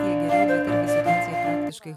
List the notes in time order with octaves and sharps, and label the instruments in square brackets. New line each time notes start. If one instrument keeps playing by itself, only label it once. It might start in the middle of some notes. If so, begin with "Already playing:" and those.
Already playing: [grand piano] A#1 D4
[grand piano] D4 [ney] F5
[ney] C5
[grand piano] A#1 [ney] D5
[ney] D5
[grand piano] F3 [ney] F5
[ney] F5
[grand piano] D4